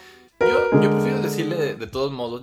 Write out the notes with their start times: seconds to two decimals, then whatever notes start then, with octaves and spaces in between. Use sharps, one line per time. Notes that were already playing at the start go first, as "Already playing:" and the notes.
0.41 F#4 A#4 B4
0.72 D3 G#3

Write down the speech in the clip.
Yo, yo prefiero decirle de, de todos modos.